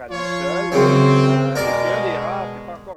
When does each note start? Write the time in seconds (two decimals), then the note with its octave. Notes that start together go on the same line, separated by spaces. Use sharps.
0.10 F3 F4 C#5
0.72 F#2 C#3 E3 C4
1.56 B2 G#3 A#4 D5 A#5